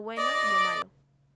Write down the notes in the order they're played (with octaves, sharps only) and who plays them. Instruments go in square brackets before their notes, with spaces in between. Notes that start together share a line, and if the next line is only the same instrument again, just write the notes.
[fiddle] D5 [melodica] D#5